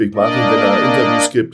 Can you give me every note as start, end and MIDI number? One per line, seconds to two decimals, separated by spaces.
0.16 1.25 58
0.16 1.25 62
0.16 1.25 74
0.16 1.25 75